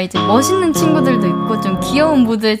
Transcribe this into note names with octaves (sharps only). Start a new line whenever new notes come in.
G#2 C#6
C#3 F3 G#3 C#6
G#1 F#3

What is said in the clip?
이제 멋있는 친구들도 있고 좀 귀여운 무드의